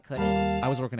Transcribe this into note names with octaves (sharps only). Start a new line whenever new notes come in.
D#2 G3 A#3 F5 A5